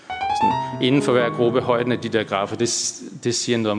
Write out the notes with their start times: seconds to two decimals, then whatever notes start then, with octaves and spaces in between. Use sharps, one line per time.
0.10 F#5
0.21 G5
0.30 G#5
0.41 A5
0.49 C3 A#5
0.73 C3
0.96 G#3
1.19 D#3 C#6
1.42 C3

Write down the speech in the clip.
sådan, inden for hver gruppe, højden af de der grafer, det, det siger noget om,